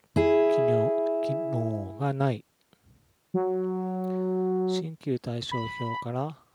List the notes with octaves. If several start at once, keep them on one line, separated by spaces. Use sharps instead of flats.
E4 G#4
F#3
B5